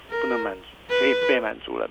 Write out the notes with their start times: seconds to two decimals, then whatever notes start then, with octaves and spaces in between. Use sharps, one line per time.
0.10 A#4
0.89 B4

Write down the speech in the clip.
不能满足，可以被满足了。